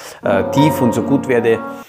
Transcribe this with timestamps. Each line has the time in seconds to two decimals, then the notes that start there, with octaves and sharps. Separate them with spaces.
0.23 G2 C#3 F3 A#3 B3
0.53 C5 A#5
0.98 A#3
1.36 G3 B3
1.49 C#4